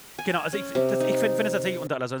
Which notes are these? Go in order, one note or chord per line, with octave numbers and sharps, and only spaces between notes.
G#5
C#4
C3
D#4